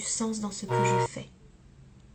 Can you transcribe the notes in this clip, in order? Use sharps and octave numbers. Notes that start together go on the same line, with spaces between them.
B2 A#4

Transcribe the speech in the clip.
sens dans ce que je fais.